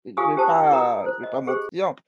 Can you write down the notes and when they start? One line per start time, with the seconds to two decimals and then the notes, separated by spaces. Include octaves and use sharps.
0.17 F4 G4 F5 G#5 C#6 D#6
0.37 C#4 G4 C5 A5 D#6
0.72 E4 A#4 A#5 D#6
1.06 C5
1.23 D#5
1.47 G4 G#4 C5